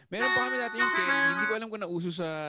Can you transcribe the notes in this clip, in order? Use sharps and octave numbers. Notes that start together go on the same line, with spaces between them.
F#4 A5 D#6 F#6 A6
F#4 C6 D#6 F#6 C#7
E4
C#4
D#6 F#6 C#7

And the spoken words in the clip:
Meron pa kami dati yung candy. Hindi ko alam kung nauso sa